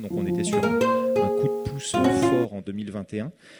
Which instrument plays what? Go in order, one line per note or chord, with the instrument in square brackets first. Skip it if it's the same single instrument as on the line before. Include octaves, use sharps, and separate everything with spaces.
[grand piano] F3
F3
G#3
[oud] G#4
[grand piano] A#3 [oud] A#4
[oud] C5
G#4
[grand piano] C4 [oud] F4
[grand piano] C#4 [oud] F#4
[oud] F4